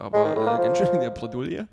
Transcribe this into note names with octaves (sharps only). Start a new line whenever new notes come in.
G#3
D#3
A2
A#3
F3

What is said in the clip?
aber äh, ganz schön in der Bredouille.